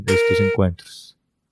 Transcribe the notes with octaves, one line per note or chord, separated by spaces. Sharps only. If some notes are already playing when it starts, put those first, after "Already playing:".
A#4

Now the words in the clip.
de estos encuentros.